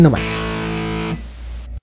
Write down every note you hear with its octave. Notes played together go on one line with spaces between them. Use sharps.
E3 A3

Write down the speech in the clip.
nomás.